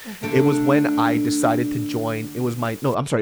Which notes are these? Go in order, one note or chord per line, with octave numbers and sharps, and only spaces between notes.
D3 A3 D4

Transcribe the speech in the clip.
Uh-huh. It was when I decided to join. It was my, no, I'm sorry.